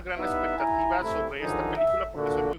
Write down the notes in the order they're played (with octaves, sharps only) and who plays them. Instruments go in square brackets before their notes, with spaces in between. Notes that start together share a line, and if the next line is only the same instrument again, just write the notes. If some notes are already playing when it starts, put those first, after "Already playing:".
[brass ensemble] G3 B3 D#4 E4 E5
E4 G#5 A#5
G2 C3 A3 E4
F#2 D3 D#3 F3 D#4 G#4
E5
A#2 D3 F#4